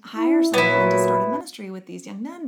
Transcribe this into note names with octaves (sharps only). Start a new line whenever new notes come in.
E4
A#2 F#3 B3 E4 C#5